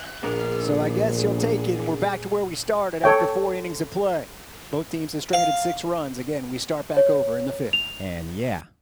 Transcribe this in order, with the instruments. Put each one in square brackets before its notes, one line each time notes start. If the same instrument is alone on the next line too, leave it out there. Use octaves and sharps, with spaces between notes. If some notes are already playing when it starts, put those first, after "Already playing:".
[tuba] A#1 [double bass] A#2 [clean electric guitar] B3 D4 A#4 [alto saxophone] G#4
[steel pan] A4 C#5 G5
[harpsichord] F5
[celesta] C#5
F7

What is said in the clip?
So I guess you'll take it, and we're back to where we started after four innings of play. Both teams have stranded six runs. Again, we start back over in the fifth. And yeah,